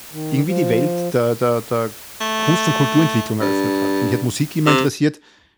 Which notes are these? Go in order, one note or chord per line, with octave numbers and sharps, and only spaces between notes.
D#3
F3
A3
G2
C3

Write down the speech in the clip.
irgendwie die Welt der, der, der Kunst- und Kulturentwicklung eröffnet hat. Mich hat Musik immer interessiert.